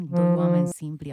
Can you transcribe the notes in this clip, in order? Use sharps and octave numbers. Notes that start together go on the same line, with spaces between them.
F3
F3